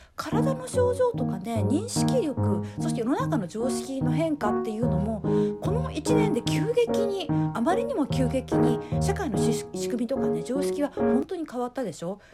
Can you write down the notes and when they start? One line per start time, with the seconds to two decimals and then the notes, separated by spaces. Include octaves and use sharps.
0.32 D#3 A#3
0.74 F#2
1.14 D#3 A#3
1.55 G#2
1.96 D#3 A#3
2.37 G#2
2.78 D#3 A#3
3.20 D#3
3.60 A#3 F#4
4.01 D#3
4.41 A#3 F#4
4.83 D#2
5.24 D#3 G#3 D#4 G#4
5.65 D#2
6.06 D#3 G#3 D#4 G#4
6.46 D#3
6.87 A#3 C#4 A#4 C#5
7.29 D#3
7.70 A#3 C#4 A#4 C#5
8.10 D#2
8.52 D#3 A#3 D#4 G#4
8.92 D#2
9.34 D#3 A#3 D#4 G#4
9.74 F#3
10.16 A#3 C#4 G#4
10.55 F#3
10.97 A#3 C#4 G#4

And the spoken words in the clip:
体の症状とかね認識力そして世の中の常識の変化っていうのも この1年で急激にあまりにも急激に社会の仕組みとかね常識は本当に変わったでしょ？